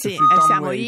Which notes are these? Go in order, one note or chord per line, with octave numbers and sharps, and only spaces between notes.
D#6